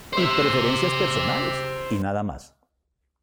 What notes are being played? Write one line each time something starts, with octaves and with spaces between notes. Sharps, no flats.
C5 E5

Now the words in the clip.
y preferencias personales, y nada más.